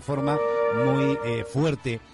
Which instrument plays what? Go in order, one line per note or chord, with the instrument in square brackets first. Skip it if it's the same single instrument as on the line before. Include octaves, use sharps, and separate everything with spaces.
[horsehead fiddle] A#4 D5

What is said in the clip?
forma muy eh, fuerte